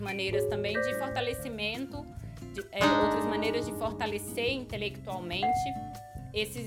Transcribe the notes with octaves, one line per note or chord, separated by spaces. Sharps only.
D7 D#7
F#4 G#4 C#5
C5 D5 D6 G6 A#6 B6
G#3 D4 D#4
F#5